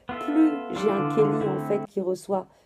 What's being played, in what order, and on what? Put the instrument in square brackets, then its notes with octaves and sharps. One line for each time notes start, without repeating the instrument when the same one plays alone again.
[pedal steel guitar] B3 F4 A4 E5
[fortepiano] G3 [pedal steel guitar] D4 F4 A4 D5
[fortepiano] E3
D3
D3
E3
[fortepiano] D3 [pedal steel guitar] A3 C4 E4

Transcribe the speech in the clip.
plus j'ai un Kelly en fait qui reçoit